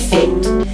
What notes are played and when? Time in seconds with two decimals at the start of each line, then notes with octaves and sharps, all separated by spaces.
0.12 F#3 A4
0.17 F3 F#4
0.45 A3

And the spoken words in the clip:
feito.